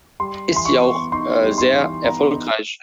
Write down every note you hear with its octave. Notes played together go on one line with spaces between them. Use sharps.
G3 C6
E3
C6
C#6
B3
D#4 C6
G3
C6
E3
B3 A#5
D#4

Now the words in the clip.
ist sie auch äh, sehr erfolgreich.